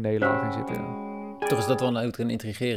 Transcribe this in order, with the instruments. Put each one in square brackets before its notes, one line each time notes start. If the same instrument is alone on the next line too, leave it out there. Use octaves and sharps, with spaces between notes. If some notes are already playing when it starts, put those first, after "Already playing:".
[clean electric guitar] C#3 E5 [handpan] C#4 [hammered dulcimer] F#4 G5 B5 [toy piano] G4 C5
[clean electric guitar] G#3
[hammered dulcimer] G3 [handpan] G#4 [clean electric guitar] D5 G#5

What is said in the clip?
nederlagen in zitten. Ja. Toch is dat wel een, een intrigerende.